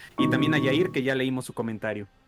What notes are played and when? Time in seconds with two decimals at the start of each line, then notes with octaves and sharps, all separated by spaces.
0.18 D#1 B2 D#4 C#6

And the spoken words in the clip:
y también a Yair, que ya leímos su comentario.